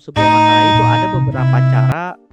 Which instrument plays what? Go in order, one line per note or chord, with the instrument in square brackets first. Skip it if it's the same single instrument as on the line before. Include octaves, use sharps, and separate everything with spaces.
[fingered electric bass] A2 [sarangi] D#4
[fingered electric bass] A#2
C3
B2
[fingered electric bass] C3 [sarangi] E4